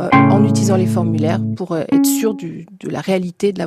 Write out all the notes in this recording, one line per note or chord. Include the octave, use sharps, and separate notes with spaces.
A2 C#3 C#4 G5 C6
C#4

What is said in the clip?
euh, en utilisant les formulaires pour euh, être sûr du, de la réalité de la